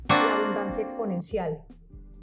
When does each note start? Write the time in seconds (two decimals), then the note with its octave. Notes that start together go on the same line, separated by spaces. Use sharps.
0.09 A#3 C4 D4 F4 F#4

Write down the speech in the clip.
la abundancia exponencial.